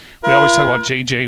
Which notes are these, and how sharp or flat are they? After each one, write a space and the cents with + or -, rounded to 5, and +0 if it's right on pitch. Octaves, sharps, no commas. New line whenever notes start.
F4 -40 A#4 +40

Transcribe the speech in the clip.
we always talk about J.J.